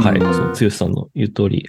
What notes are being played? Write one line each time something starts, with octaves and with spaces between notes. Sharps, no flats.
B3 F4 A#4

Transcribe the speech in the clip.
はい、その、剛さんの言う通り、